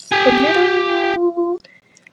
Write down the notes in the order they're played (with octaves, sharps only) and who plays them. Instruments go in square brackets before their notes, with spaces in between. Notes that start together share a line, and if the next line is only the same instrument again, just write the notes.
[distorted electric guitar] G4 G#5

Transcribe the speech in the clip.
a little